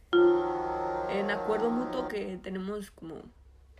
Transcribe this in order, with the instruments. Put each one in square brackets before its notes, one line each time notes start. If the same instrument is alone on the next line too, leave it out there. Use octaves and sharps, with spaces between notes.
[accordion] D#3 F3 F#3 [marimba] F4